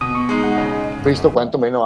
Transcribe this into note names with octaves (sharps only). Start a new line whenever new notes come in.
B2 D#6
C#6
G#3 D#4
F#5
C#3 D#5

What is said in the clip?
Questo no. quantomeno